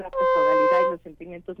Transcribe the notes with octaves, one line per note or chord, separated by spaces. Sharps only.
C5